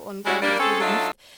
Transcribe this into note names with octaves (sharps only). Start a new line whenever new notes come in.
G3 G#3 C#4 E4 F#4
G3 A#3 D4
C4 C#4 G#4 A4
F#3 D4 D#4 F4 A4 E5